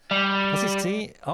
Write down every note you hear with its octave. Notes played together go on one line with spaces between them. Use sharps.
G3